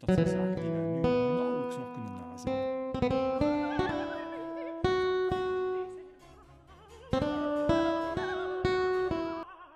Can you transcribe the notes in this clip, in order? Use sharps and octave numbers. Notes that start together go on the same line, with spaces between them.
F#3
E3
F#3
E3
B3
C4
C4
B3
C4
D4
F#4
E4
F#4
F#4
C4
D4
E4
F#4
F#4
E4